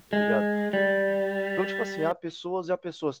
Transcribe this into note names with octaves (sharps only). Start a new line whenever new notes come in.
G#3
G3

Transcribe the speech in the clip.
tá ligado? Então, tipo assim, há pessoas e há pessoas.